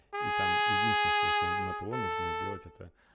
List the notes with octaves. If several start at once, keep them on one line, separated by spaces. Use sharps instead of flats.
G#4
A4